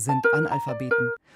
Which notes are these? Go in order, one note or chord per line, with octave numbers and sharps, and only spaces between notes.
A5
A#4
A#5
D5
A#4